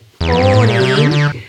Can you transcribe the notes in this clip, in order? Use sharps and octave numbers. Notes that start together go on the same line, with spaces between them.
E2
F2
G2
A2
A#2
C3
D3
D3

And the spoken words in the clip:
porém,